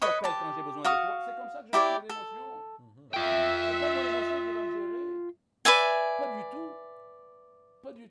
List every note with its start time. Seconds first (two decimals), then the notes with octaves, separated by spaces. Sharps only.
0.02 B4 C#5 D#5 C#6
0.24 G4 A5
0.85 F#4 F5 C#6 D#6
1.73 E4 G4 C#5 D5
2.09 A4
3.14 F4 E5 G5
5.65 B4 D5 E5 G#5